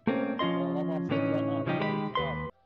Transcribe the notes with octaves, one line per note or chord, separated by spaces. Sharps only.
A3 A#3 C4 C#4
F3 C#4 F4 D#5 C6
A2 D3 E3 A3 C#4 D#4
C#3 F3 G3 D#4 G4
D#3 G#3 G4 B4 B5
D#2 B4 C6